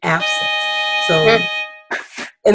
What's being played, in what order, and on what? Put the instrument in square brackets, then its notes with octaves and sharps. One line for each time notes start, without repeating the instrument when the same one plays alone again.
[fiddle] D#5 G#5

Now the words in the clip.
absence. So, in